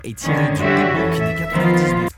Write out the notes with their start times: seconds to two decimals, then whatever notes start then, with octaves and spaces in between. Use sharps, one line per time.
0.22 D3 D#3 C#4
0.58 G2 D3 C#4 F#4 G4 E5
0.91 F2 E3 C#4 A4
1.21 E5
1.50 D#3 F3 B3 F4